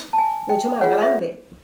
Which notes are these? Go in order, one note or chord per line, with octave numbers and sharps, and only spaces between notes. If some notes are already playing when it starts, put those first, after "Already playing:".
A5
G#5
G5
F4 G#4 C#5 F#5
E5